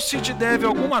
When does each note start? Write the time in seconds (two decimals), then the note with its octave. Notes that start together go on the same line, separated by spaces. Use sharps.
0.14 C#2 A3 F#4
0.49 C2 C#4
0.75 F#3 D4 F4